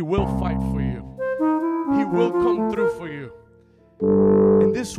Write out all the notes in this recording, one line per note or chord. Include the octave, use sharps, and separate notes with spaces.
C2
C5
D#4
E4
C#4
F3
F4
A3
A#4
G2 A4